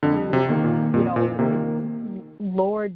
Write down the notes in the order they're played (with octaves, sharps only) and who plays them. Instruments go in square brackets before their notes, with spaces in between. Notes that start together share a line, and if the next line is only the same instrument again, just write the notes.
[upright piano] F2 [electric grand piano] D3
[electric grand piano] C3
[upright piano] D#3 A#3
[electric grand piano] A#2
[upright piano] F2 [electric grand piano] A#2
[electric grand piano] A#2
[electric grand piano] C3 [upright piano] D#3 A#3